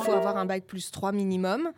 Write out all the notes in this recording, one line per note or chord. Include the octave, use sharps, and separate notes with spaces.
G4 A#4 C#5 E5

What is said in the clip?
Il faut avoir un bac plus 3 minimum.